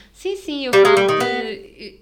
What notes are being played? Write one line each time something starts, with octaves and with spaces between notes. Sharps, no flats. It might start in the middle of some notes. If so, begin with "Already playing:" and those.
G3
G#3
G3
D#3
B3